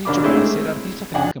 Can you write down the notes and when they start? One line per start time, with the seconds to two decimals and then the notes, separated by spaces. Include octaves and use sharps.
0.05 D#2 D3 D4 A#4 B5 D6
0.23 G#3 A3 C4 C#4 E4 G#4
1.14 F2 D4 F#5 G#5